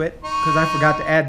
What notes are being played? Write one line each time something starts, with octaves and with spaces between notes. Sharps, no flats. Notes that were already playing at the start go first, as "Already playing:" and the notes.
D#4 C#6